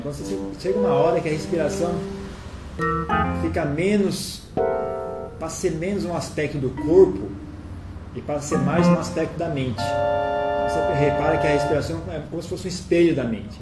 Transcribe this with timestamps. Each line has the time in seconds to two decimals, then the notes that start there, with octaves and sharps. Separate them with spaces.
0.18 G2
0.66 B4
1.29 G3
2.79 E3 A#4 A#6
3.09 F2 D#3 F3 A3 G#4 G5
3.24 C4
4.57 G4 A4 A#4 C5 E5 F#5
6.77 D4 D#4
8.52 F3 F#3 B3
8.78 F3 C6
9.78 C#3 D5 F5 A5